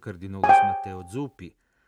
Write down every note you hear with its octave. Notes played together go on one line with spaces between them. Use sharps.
G#5
G5